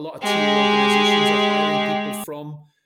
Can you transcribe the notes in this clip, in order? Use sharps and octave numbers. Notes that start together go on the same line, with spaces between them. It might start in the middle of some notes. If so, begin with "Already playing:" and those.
G#3 G4